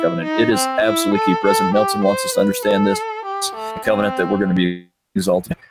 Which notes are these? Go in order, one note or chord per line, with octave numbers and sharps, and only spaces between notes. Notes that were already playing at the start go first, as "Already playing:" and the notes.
Already playing: E4
D#4
C4
E4
A4
A4
G4
C5
B4
A4
G4
A3
C4